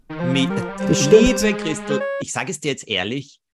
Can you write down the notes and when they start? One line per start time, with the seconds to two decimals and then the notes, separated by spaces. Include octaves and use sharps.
0.10 D#3
0.19 F3 C5
0.50 G3 A#4
0.59 F3
0.69 G3
0.80 G3 C5
1.40 G#3
1.90 C5
2.01 C#5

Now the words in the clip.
Mi liebe Christel, ich sage es dir jetzt ehrlich,